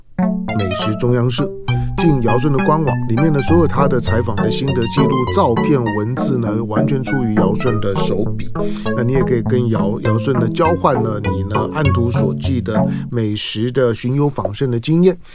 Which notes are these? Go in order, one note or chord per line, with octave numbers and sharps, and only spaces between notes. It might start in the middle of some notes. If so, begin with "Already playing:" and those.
F#3 A3
A2 F5
E5
D#5
F#3 A3 E5
B2
G3
B2 G5
G3 G#5
B2 G#5
G3 G#5
B2 A5
G3 G5
G5
F#2 G#5
D#3 F#3 A3
F#2 A#5
D#3 F#3 A3 A5
F#2 A#5
A#5
D#3 F#3 A3 B5
C6
F#2 B5
D#3 F#3 A3 B5
G#2 A#5
D#3 F#3 A3
G#2
D#3 F#3 A3
G#2 F#5
D#3 F#3 A3
E5
G#2 D#5
D#3 F#3 A3
A2
E3 G#3
A2 C#5
E3
G#3
A2
E3 G#3
A2 C5
E3 G#3
F#2 C5
C#3 F#3 A3
F#2 B4
C#3 F#3 A3 B4
F#2 C#5
C#3 F#3 A3
F#2
C#3 F#3 A3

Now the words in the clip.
美食中央社，进姚顺的官网里面的，所有他的采访的心得记录、照片、文字呢，完全出于姚顺的手笔。那你也可以跟姚姚顺呢交换了，你呢按图所记的美食的巡游访胜的经验。